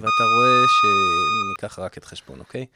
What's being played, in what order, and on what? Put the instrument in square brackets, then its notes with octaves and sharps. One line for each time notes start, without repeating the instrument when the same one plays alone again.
[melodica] D#6